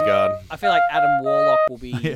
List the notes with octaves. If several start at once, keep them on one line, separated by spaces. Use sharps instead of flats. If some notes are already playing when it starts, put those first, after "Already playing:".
Already playing: D#5
F5
F5
D#5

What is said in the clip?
Asgard. I feel like Adam Warlock will be Yeah.